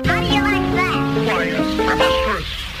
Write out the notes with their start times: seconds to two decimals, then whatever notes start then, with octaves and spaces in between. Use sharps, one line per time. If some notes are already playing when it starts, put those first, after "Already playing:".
Already playing: C4
0.09 F4
0.30 C#4
0.52 F#4
0.72 A3
0.93 C#4
1.16 A3
1.36 C4
1.58 D#4
1.79 A4
2.00 C5